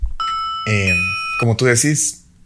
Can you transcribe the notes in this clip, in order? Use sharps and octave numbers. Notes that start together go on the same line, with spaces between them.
E6
D#7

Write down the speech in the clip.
eh, como tú decís,